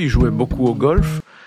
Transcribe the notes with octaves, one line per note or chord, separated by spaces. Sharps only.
C#3
D#3
C#3
D#3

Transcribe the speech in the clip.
il jouait beaucoup au golf,